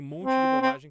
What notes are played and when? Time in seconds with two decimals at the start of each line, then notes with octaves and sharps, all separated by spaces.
0.24 C4
0.62 C4